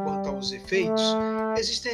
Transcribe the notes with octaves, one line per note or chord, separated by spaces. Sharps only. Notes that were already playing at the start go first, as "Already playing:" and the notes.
Already playing: G3
A3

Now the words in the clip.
quanto aos efeitos, existem